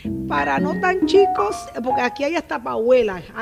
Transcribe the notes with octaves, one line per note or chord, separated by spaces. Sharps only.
C2
A#6
F#3
G#4
D#4
F#5
D6
F5
G#5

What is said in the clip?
para no tan chicos, porque aquí hay hasta para abuelas,